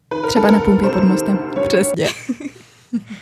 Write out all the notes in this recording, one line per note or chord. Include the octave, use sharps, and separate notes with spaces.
D#3 B4
A#4
D2 A4
A#4
D2
C3 C5
D#3
D2
G3 C#5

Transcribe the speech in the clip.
Třeba na pumpě pod mostem. Přesně.